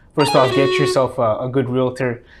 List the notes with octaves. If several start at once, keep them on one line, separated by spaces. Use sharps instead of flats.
A#5
G#5
B4
G4
F#4